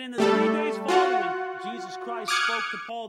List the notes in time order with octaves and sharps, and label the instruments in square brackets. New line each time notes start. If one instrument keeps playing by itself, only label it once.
[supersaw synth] G3 A3 A4
F4 F#4 F#5
D6 D#6 F6 F#6 G#6 C#7